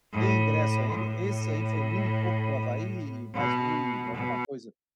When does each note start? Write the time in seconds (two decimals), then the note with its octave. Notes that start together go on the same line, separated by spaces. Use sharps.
0.12 A2
0.93 A2
3.34 B2
4.15 B2